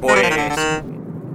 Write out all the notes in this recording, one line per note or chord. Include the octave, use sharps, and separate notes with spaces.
G#3
G3
F3
D#3
D3
D3
D#3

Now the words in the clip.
pues